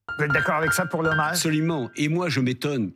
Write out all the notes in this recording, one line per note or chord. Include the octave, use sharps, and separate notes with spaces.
F6
F6
G6
G6
F6
F6
G6